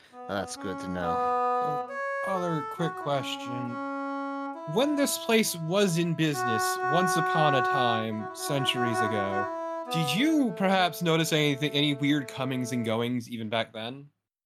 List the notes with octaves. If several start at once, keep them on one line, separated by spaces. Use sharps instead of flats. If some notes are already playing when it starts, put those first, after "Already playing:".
B3
C#4
B3
C#5
A4
F#4
F#4
E4
C#4
C#4
C#4
E4
E4
F#4
F#4
E4
F#4
E4
F#4
E4
F#4
E4
F#4
E4
F#4
E4
F#4
E4
F#4
E4
B3
A3
A3
A3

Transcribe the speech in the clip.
that's good to know. So, other quick question. When this place was in business once upon a time, centuries ago, did you perhaps notice anything, any weird comings and goings even back then?